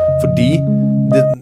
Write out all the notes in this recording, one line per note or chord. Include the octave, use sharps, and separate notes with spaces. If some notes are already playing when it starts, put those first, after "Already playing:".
Already playing: F2 D#5
C#3
F3
C#4
C#3
G#3
C#4
C#3
D#5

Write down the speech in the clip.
Fordi de,